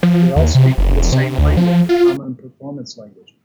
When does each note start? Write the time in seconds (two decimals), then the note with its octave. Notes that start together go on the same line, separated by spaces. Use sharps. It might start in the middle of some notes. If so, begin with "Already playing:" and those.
0.03 F3
0.36 D#2
0.55 C3
0.78 F#1
0.96 E1
1.12 C3
1.38 D2
1.57 F3
1.89 F4